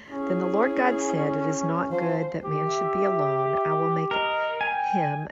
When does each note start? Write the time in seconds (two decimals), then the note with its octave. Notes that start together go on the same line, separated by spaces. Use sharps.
0.10 C#4 E4 G#4
1.92 F3 C5
2.44 D#3 G4
2.66 E5
4.11 A#4 D#5
4.61 G5 G#5